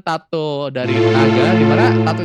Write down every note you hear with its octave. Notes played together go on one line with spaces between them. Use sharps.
A2 F4 A4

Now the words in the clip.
tato dari naga di mana tato